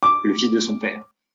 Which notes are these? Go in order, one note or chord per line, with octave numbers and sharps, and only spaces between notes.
D6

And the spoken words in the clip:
que le fils de son père.